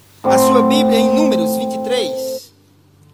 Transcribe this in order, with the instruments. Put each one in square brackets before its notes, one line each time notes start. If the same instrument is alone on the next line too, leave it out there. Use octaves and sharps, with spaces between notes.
[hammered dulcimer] A2 C4 F#5 D6